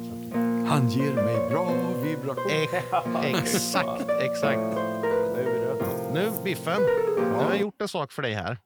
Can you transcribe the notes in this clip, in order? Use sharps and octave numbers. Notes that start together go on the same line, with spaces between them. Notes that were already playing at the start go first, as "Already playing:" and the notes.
Already playing: A#2 F3
A#2 F3
C5
D5
C#5
C#5
B2 C5
B4
C5
A#2 F3
C#5
D5
A2 F3 C#5
C5
A#4
B4
A#4
C3 F3 F4
B4
A#4
A4
G#4
A#2 F3 G4